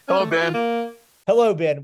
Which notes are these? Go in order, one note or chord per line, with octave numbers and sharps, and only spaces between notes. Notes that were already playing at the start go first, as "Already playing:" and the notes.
C#4
A3
E4
F4
A#3